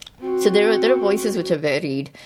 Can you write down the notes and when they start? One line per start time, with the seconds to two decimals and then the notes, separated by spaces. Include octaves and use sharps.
0.20 C4 F#4